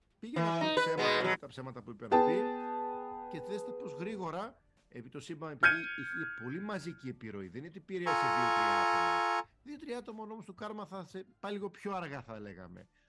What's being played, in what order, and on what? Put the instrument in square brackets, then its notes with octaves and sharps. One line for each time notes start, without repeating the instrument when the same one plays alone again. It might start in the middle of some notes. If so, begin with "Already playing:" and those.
[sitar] E3
D#4
B4
B2 G#3 B3
B2 F#3
[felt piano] B3 G#4 G5 A5
[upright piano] F6 G6 G#6 C#7 D#7
[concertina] F4 A4 G#5 A#5 C#6